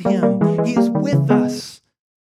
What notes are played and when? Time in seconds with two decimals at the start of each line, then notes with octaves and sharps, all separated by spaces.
0.05 G3 A#3
0.23 G3 A#3
0.41 E3 G#3
0.58 E3 G#3
0.77 G3 A#3
0.95 D#3 G3
1.13 C#3 E3
1.30 G#3 B3